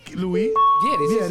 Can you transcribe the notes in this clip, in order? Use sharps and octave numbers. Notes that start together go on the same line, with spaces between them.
A4
C#6
A4